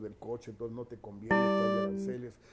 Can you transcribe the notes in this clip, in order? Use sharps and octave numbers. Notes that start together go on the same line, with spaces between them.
G3 E4 D5